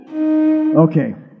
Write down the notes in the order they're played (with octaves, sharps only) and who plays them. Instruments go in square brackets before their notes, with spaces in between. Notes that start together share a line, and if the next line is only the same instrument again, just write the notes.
[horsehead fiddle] D#4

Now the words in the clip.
Ok,